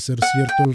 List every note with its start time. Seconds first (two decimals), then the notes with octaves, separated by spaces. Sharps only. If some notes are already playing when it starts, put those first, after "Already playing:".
0.22 F#5
0.49 G5